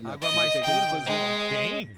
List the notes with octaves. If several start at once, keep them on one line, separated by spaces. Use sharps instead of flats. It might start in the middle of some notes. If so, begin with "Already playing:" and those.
D#5
G5
G#3